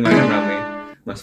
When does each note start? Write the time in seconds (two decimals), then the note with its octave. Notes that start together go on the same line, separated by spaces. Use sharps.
0.05 E4
0.11 G#3
0.17 D4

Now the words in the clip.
kemarin kan rame Mas